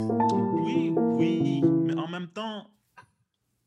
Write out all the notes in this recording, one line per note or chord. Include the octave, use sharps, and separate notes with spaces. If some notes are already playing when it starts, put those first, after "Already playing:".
Already playing: A2
A#3
A5
G3
E3
E3
A#3
E3
C#3
E3